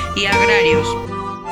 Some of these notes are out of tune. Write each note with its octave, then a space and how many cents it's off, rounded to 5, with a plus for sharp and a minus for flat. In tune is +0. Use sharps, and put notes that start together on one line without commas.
A#4 +5